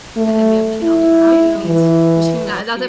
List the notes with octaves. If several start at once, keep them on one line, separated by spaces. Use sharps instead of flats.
A3
E4
E3